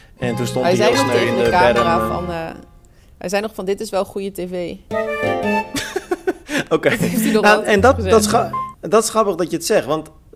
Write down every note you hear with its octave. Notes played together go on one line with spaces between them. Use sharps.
B2 F#3 G3 G#4 C5
A2 C#4 G4 G#5 B5
E1 A#1 E2 G6
D#2 F4 D6
A3 D#5 E5
D5
C4 F4 G4
G#3 A5
F3
A3
D#5
F2
G#3
C3
C6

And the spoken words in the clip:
En toen stond hij, hij heel sneu in de, de camera berm, van, hij zei nog van, dit is wel goede tv. Oké. Okay. Nou, en dat, dat, is dat is grappig dat je het zegt, want